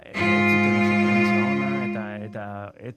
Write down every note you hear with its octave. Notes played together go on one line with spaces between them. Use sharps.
G#2 F4